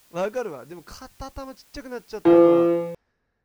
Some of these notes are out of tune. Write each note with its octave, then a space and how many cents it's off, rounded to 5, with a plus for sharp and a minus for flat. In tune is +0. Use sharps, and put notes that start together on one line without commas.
F3 -45